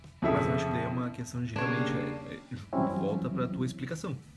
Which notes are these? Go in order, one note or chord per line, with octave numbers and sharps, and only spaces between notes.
F2 C#3 E4 A4 E5 D#6
C#3 G3 A#3 D4 C#5
E3 F#3 G3 C4 C#4 E4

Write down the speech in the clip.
Mas eu acho que daí é uma questão de realmente. É, é, volta pra tua explicação.